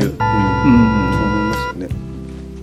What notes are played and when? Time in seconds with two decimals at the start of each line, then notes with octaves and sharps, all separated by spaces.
0.20 C2 A2 B4 A5 F6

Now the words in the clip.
そう、ね。うん、うん、思いますよね。